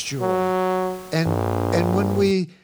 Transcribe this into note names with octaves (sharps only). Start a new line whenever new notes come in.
F#3
A#1 G2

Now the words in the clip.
joy. And, and when we